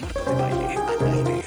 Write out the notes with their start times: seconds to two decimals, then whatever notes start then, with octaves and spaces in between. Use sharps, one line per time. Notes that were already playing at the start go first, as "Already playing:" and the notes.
0.16 C#5
0.27 C3 G3 C#4 C5
0.39 G4
0.52 F4
0.63 G4
0.76 G#4
0.89 A#4
1.01 C3 D#3 G#3 C#4 G#4
1.13 A#4
1.26 F4